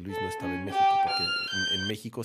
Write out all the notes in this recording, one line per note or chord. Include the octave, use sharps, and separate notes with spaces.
A4
C#4
G4
F6
G6